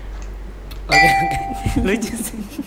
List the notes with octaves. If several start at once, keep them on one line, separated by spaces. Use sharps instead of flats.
F5 G5 B6 D7